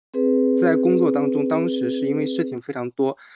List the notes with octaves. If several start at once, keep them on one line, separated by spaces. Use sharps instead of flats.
C4 G#4 B4